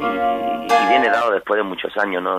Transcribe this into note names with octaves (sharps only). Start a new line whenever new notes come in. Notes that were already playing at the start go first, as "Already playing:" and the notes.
Already playing: A#3 C#4 F4
A#3 D4 F4 G#5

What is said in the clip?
Y, viene dado después de muchos años, ¿no?